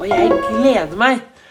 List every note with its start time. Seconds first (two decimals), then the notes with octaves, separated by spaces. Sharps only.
0.11 F5
0.18 F4
0.24 E4
0.31 C#5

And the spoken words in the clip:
Og jeg gleder meg.